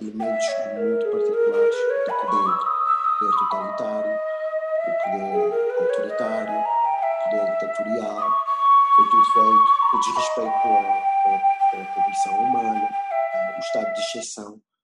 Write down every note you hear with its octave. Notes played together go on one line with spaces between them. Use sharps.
G5
E5
C#5
A#4
G#4
A#4
A#4
B4
C#5
B5
C#6
E6
D#6
E6
D#6
C#6
B5
E5
D#5
E5
G5
G#4
A#4
B4
C#5
D#5
E5
G#5
A#5
G5
E5
D#6
C#6
C#6
A#5
C#6
B5
D#5
G5
G5
G5
G5
E5
E5